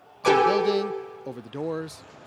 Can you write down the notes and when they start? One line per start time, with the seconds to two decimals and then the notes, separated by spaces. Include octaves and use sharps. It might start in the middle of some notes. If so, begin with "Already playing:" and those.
0.25 G4 A4 B4 G#5 D6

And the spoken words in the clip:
on the building, over the doors.